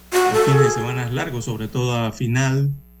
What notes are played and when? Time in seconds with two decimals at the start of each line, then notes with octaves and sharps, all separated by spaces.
0.13 F#4
0.33 A4
0.53 G#4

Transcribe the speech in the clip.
o fines de semana largos, sobre todo a final